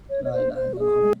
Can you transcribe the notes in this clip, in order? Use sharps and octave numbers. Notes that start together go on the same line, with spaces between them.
C#5
C#5
C5
C5
F#4
G#4